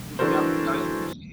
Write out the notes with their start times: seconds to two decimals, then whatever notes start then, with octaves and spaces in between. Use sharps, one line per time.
0.19 E3 D4 F#4 A4 A#4 C5